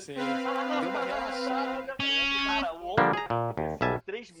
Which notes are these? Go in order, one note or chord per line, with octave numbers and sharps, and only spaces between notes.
C4 B4 F5
C#4
D3 F3 G3 A#3 D4
G#4 A#5
A#2
D#2
B1 G3 E5 G#5 A5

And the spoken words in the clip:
Sim. Ah, Deu uma relaxada, tá, né, cara? O ombro Cara, o ombro agora, deve né? ter descido 3 Sim.